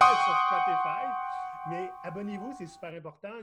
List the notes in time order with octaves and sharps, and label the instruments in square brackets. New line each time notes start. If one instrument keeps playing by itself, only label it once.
[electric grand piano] F#5 G5 C6 C#6 D#6